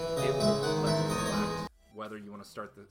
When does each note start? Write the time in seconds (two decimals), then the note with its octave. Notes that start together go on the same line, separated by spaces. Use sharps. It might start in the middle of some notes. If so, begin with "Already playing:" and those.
Already playing: E3
0.17 C#3 D#5
0.40 G#3 E5
0.63 D#3 F#5
0.86 E2 E5
1.10 E2 D#5
1.18 C#5
1.26 D#5
1.32 G#3